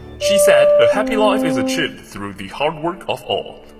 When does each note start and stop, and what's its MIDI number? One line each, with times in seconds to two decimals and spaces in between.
0.22 0.90 74
0.94 1.96 60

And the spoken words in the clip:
She said a happy life is achieved through the hard work of all.